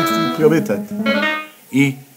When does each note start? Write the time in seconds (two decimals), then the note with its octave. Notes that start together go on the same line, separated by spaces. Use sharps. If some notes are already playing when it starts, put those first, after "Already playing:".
Already playing: E4
0.10 A3
0.25 B3
0.42 A3
0.58 G#3
0.74 G#3
0.91 G#3
0.99 A3
1.06 G#3 C#4
1.14 D4
1.22 D#4